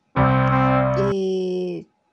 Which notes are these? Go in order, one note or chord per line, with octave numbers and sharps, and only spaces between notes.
C2 C3 G3 C4
C4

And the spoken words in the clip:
eh,